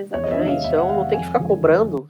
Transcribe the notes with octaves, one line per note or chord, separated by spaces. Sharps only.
E2 C#5
D#5
E5
C3 D#3 G#3
F5
E2 E5
F#5
C3 D#3 G#3 F5
F2 G#5
D3 F3 G#3
F2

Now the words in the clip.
Exatamente. Então não tem que ficar cobrando.